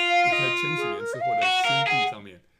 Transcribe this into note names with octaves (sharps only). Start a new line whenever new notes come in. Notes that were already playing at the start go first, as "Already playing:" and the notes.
Already playing: F4
F5
D#5
G#4
A#4
D#5
F5
F#4 F#5
A#4 F5
G#4 F#5